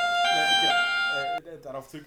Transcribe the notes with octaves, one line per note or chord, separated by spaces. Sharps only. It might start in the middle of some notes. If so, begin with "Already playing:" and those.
Already playing: F5
G5
F5